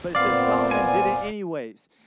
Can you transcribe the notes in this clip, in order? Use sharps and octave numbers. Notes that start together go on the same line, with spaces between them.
A#2 B3 C4 D5 F5
G#5